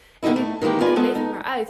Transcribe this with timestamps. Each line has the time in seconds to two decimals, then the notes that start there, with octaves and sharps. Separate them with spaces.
0.23 E2 D3 G3 D#4 E4
0.36 A3
0.62 D#3 E3 G#3 A#3 G4
0.81 F4 B4 D5 G#5
0.96 G#3 B3 A4
1.15 D#4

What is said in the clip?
En nu bleef het maar uit.